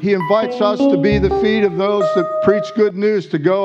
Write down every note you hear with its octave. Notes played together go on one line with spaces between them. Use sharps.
B5
B3
C#4
C#2
G4
D#5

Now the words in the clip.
He invites us to be the feet of those that preach good news, to go